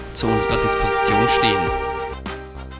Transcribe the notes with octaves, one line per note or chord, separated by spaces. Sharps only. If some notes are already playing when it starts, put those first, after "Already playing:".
G4 A#4